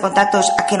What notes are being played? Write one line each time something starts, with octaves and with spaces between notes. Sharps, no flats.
G#5
G5
F5
G5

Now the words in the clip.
contactos a quién